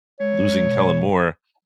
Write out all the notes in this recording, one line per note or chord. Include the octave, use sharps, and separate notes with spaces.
G#3 C#5
G#3
B2
G#3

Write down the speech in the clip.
losing Kellen Moore